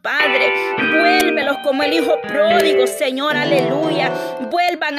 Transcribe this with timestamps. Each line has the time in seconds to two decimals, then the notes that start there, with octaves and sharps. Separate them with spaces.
0.20 F4 G4 A4 B4 D5
0.78 A#3 D#4 G4 D#5 G6
1.42 G5
1.82 A#4 B4 G5
2.24 G#3
2.51 G4 A4 C5 D5 E5
3.30 D3 A3 B3
3.44 E3 A3 G4
3.61 D3 A#5
3.82 E3 F#3 G5 A5
3.99 D4 C5
4.11 G5